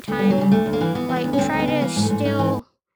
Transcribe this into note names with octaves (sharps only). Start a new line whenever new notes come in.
D2 A3
D2 G3
F#3
C#3 G3
D2 A3
D2
A#3
E3
E3 B3
E3
B3
D2
C#4
D2 C4
D2
B3
C#3
E3 A#3
G#2
A3
G#2
G#2 D#4
E3